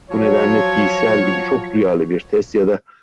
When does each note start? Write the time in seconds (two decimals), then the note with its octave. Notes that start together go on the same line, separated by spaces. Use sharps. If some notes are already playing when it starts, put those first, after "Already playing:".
0.10 F3 F#3 C#5